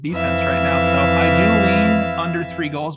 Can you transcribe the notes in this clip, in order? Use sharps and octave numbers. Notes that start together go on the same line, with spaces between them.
F2 E3 E5 F5